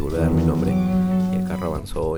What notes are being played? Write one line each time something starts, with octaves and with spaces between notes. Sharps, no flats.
E2 D#3
F#3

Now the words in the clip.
volver a dar mi nombre, y el carro avanzó